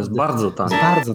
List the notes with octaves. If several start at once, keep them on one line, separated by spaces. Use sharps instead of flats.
D4 E4 A#4 A5